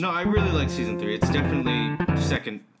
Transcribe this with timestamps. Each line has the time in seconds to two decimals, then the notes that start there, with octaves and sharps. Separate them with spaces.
0.25 G#3
0.36 E2 C3 F3
1.22 F2 C3 F3
1.29 E3
1.36 D3
1.44 E3
1.66 D3
2.00 F3
2.08 F2 D3 E3